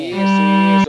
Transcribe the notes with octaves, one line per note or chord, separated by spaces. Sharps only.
G3